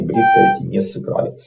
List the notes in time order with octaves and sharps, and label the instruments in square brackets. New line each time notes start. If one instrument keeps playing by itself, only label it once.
[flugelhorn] G5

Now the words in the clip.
бритты эти не сыграли.